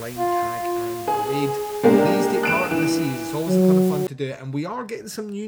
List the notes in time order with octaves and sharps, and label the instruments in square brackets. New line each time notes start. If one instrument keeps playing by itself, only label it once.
[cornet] F4
[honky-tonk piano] G#4
G#3 A#3 D4 G4
F#6 D7 E7
E3
[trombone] F#3